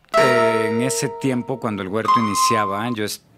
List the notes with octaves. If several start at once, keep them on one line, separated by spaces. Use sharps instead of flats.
A#4 E5
C6 D#6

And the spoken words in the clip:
eh, en ese tiempo, cuando el huerto iniciaba, yo